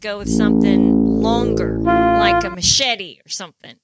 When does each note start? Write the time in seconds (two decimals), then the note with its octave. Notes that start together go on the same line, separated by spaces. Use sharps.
0.23 A1
1.86 F4